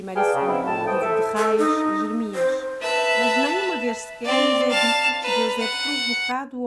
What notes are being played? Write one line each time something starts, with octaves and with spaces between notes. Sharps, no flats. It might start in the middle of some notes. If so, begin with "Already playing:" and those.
G#4 B4 D5 F5 G5 A5
C#3
B3 C4 D#4 E4
A2 A5
E3 A3 C5 G5 D#6
A4 E5
A4
D#4
C5
B4 E5 A5
C4 D5
F5 A5
B4 A#5
F#5